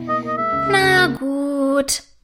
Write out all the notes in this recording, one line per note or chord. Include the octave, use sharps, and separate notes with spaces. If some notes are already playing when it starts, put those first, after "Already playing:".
Already playing: B2 E4
A#3 D#5
A#4 D#5
G#3 E5
C#2
C#3
C#2
A#3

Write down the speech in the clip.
Na gut.